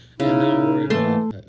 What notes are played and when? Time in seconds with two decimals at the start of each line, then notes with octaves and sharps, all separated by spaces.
0.20 C#3 D#4 E4
0.90 E3 A3 A#3 C6